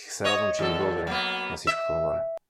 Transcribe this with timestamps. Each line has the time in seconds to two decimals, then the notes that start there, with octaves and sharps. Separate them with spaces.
0.24 C#5 D#5
0.59 E2 A4
1.07 F#3 A#3 B3
1.67 E5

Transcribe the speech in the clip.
Се радвам, че е и българин на всичкото нагоре.